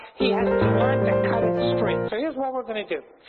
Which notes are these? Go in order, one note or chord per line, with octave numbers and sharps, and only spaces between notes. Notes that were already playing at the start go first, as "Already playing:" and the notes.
G3 A4
G3
C5
A#4
A2
D5
A2 C5
G3 D5
C5
G3
D5
F3 C5
A#2 D5
C5
F3
A#4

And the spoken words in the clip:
he has to learn to cut it straight. So here's what we're going to do.